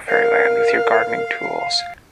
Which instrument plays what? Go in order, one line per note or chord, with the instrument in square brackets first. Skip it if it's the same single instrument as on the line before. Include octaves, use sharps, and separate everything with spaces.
[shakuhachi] A#4 [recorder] F5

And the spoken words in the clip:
Fairyland with your gardening tools.